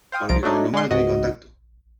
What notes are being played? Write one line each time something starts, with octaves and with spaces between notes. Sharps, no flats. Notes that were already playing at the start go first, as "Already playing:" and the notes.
C5 F5 G5 D#6
C2 F3 F4 A#5 D7
F#3 A3 D4 D#4
G#3 C6
C#2 G#2 F#4 D#5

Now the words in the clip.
porque con el humano tiene contacto